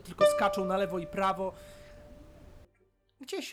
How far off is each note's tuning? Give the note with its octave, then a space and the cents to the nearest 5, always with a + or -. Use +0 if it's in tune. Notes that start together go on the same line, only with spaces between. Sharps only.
D5 +10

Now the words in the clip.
tylko skaczą na lewo i prawo. Gdzieś